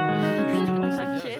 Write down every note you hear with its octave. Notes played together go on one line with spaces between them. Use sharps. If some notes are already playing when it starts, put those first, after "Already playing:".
Already playing: D#3 F#4 F#5
G#3
D#4
C#4
F#3
F#3
C#4
C#4